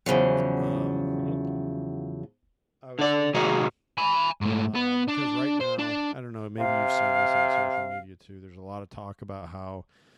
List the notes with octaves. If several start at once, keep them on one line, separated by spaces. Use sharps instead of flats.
E2 C#3 F3 F#3
D3 D5
C3 D#3 G#3 F#4 G#4 A#4
G#5 B5
G#2 A3
B3 B4
D4
C5
D4
C3 F5